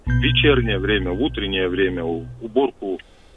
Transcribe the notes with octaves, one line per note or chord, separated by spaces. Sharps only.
A#1 B2 G6